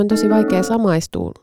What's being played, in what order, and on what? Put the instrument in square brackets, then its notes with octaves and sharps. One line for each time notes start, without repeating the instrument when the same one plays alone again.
[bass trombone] A3 [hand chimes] D#4
[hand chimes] C#4
C4